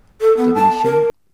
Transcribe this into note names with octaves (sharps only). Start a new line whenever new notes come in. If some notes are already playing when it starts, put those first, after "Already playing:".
A4
B3
A5
A#4